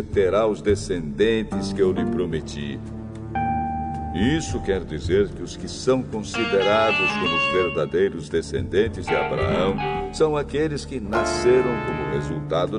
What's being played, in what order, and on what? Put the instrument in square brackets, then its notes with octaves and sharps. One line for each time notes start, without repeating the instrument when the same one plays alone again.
[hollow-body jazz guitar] G2
[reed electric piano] A#3 F4
[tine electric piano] D#2 G5
[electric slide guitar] A#3
G#4
D4
G#3
C#5
[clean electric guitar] G#4 A#4 E5 F#5 G5 A5
E3 G4
E3 G3 G#3 C4 C#4 D#4
G4 F#5 G#5
[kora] A#2 [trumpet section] G#3 [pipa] C#4 F4 E5 [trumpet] A4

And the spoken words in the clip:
terá os descendentes que eu lhe prometi. Isso quer dizer que os que são considerados como os verdadeiros descendentes de Abraão são aqueles que nasceram como resultado